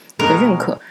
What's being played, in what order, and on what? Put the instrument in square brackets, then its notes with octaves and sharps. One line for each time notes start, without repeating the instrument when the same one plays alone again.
[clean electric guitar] B2 G#3 D#4 F#4 [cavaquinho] A#4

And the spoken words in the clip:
一个认可。